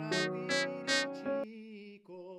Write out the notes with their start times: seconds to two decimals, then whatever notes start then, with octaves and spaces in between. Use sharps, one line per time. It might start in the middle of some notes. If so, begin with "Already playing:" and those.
Already playing: D#3
0.11 F#3 D#4
0.49 C#4 E4
0.88 C#4 D#4
1.26 C#4